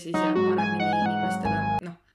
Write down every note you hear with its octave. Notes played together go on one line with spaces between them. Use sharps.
F#3 D#4
G#2 F#4
G#2 G#5
D#4 F#5
G#5
G#2 F#5
F#3
G#1 G#5